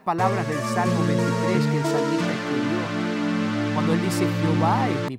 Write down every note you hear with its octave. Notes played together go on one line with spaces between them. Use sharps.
A#2 A3 C#5
D5
A#2 F3 A3 C#5
A#4
D3 A3
E4
A2 F3 A3 D4